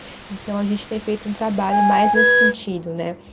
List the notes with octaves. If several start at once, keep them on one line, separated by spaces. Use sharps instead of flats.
G#5
B4 G#6